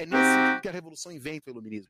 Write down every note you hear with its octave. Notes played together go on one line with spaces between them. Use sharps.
C3 C4 D#4 F#4 G4